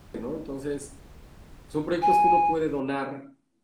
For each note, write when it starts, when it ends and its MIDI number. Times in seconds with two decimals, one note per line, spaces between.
2.02 2.51 80